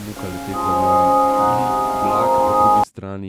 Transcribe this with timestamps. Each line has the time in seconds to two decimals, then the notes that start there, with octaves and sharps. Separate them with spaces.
0.16 C#3 F5
0.53 F3 G#3 D#5
0.73 C#5
0.82 D#5
0.90 C#3 F5
1.15 F5
1.28 G#3 D#4
1.40 F#5
1.65 C3 F5
1.90 F5
2.02 F3 G#3
2.14 A#4
2.39 D#3 G#4